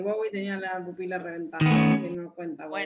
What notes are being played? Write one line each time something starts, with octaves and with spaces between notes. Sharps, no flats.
D#3 A3 B3 C#4